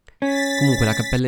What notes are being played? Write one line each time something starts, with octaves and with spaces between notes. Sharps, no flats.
C#4 A6 B6